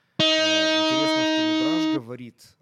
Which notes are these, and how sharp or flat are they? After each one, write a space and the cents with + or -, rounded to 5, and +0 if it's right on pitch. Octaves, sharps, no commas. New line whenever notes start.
D#4 +20